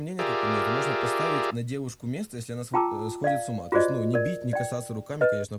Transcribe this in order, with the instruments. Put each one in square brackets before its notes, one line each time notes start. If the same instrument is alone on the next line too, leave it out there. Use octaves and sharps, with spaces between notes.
[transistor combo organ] F4 G4 G#4 A#4 D5 E5
[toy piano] F4 G5 A5 A#5 D6 E6
D5 F5
F4 F#4 G#4 C5 D5 D#5
A#4 D5
D5 G5
B4 D#5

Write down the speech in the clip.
мнение, как по мне, это можно поставить на девушку место, если она э, сходит с ума. То есть, ну, не бить, не касаться руками, конечно,